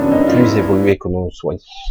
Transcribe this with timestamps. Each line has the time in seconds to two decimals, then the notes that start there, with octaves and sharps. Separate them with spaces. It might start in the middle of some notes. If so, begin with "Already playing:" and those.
Already playing: F#2 C#3 E3 B3 C#4 D4
0.11 F#2 D#4
0.27 E3 F4
0.36 E4